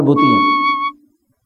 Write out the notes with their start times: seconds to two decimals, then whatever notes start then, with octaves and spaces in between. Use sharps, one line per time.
0.16 C#6